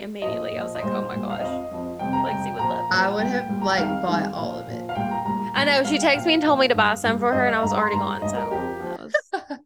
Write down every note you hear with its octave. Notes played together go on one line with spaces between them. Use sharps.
A#2 F3 D#5
A#2 F3
D#5
A#2 G3 C5
A#2 G3
F5
F2 F3 D#5
F2 F3
F2 C3 G3 G5
A#5
F2 C3 G3 G5
A#2 F3 A#5
A#2 F3
A#2 G3 G5
A#2 G3
A#5
G5
F2 D#3 G3 F5
F2 D#3 G3
A#2 F3
A#2 F3
F5
A#2 G3 G5
A#5
A#2 G3 A#5
A#2 G3
A#2 G3 F5
G5
A#2 F3 F5
A#2 F3
G2 G3
G2 G3
G2 G3 D#5
F5
G2 G3 A#5
C6
G2 G3 A#5
G2 G3 D#5
A#4
F2 F3 G4
F3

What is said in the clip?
immediately. I was like, "Oh my gosh. Lexi would love I would have like bought all of it. I know she texted me and told me to buy some for her and I was already gone. So that was